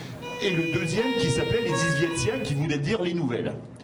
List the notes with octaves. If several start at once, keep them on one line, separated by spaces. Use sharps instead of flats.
B4
A#4
C#5
B4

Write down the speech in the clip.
Et le deuxième qui s'appelait les Izvietsia, qui voulait dire les nouvelles.